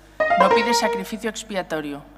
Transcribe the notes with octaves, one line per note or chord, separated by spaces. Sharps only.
D#5
F5
C5
A#4